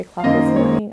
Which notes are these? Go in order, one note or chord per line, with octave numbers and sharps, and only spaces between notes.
F5
F#2 D#3 A#3 D#5
C5
D#3 A#3 C#5